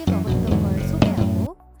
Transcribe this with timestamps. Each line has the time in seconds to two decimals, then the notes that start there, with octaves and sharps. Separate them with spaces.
0.07 F#2 D#3 E3
0.27 A#1 F#2 B2
0.50 E2 G#2 D3 F#3
0.77 F#1 A2
1.05 F#2 F#3 G#3 A#3
1.17 F#2 A2